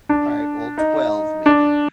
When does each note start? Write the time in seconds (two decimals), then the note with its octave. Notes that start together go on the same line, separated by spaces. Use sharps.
0.09 D4
0.78 D#4
1.46 D4